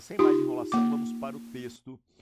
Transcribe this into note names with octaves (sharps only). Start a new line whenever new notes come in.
D#4 F4 G4
A#3 D6